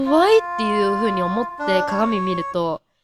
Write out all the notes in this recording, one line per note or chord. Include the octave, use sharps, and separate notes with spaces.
F4
D4
C#5